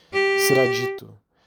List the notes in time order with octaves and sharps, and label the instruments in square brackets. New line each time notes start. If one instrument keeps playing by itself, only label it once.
[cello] G4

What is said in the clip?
Será dito: